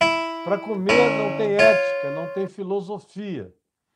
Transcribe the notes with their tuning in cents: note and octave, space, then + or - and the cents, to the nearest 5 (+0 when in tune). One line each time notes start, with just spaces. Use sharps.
E4 +0 E5 +0
D3 +30 C#4 -20 E4 -15
F4 +0 C#5 +0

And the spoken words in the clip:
Para comer não tem ética, não tem filosofia.